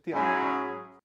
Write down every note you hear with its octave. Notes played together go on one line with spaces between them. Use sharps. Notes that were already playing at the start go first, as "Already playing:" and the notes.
G#2 F#3 C#4 E4 G#4